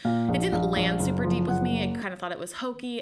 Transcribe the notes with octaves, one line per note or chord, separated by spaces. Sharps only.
A#2 F5
A#1
A#1
A#1
F#1
F3
F#1 F#5
A#3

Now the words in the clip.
it didn't land super deep with me. I kind of thought it was hokey.